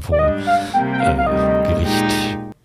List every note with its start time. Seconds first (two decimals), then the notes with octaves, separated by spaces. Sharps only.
0.12 D5
0.19 G#2 G3 D4 D#5
0.47 F5
0.73 C3 G3 A#3 G5
0.92 G5
1.00 F5
1.18 F5
1.27 D2 C3 D#3 G3 D#5
1.81 A#2 G#3 D#4 G4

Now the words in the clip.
vor äh, Gericht